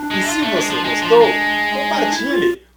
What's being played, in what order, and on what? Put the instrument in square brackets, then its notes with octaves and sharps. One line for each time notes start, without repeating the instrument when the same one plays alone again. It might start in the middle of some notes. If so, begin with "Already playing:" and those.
Already playing: [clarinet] D4
[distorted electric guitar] G#3
E4
F4
A3
G#3
F3
G#3
F3
G#3
[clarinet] D4
E4
F4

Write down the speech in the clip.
E se você gostou, compartilhe!